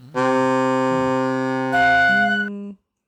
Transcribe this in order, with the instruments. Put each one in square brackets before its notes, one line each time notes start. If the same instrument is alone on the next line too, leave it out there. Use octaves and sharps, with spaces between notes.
[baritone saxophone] C3
[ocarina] F5 [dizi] F#6